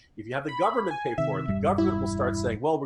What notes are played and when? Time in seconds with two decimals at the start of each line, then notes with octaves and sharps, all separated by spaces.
0.49 B5
0.91 G#5
1.18 C3 D#3 E5
1.48 E1 G2 G3
1.78 E4